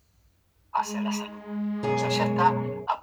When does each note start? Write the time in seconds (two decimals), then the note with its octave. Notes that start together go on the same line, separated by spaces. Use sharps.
0.78 G#3
1.83 F#2 B2 G#4 A#4 C#5